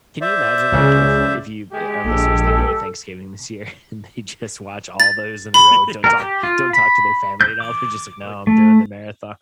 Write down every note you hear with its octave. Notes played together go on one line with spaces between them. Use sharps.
C5 D5 E5
C#2 C#3
G#3 G4
A#1 A4
A6
B5
A#4
G4
F4
B5
G6
D6
A3